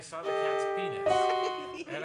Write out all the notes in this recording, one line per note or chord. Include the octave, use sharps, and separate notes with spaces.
G4 A4 D#5
F#4 D#5 F#5 C6